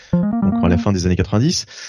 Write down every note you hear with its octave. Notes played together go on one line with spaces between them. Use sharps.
F3
G#3
A#3
G3
A#3